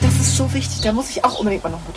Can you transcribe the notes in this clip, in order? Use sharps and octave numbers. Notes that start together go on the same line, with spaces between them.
F#2 C3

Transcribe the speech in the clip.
das ist so wichtig. Da muss ich auch unbedingt mal noch